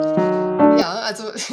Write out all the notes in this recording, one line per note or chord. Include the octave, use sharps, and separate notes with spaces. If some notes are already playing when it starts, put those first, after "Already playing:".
Already playing: D#3 D#4
F#3
A3 D4